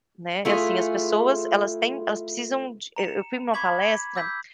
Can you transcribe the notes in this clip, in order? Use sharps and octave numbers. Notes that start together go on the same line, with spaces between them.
A3 E4 F4 G#4
A#5 C#7 E7
B5 C#6 D6 G#6 B6 F#7
D6 E6 G6 B6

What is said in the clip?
né? É assim, as pessoas, elas têm, elas precisam. De, eu fui numa palestra,